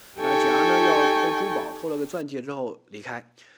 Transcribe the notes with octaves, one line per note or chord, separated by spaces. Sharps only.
D#4 G4 A4 G5 G#5 C#6